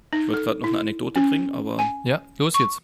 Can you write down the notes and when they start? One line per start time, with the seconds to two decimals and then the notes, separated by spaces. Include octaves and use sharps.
0.13 D#4
0.34 A4
0.64 E4
1.16 C#4
1.79 G#5
2.54 C#6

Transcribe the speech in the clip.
Ich wollte gerade noch eine Anekdote bringen, aber Ja, los jetzt.